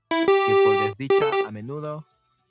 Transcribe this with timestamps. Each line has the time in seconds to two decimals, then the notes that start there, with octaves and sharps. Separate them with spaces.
0.11 E4
0.28 G4
1.10 G4
1.22 A4
1.32 G4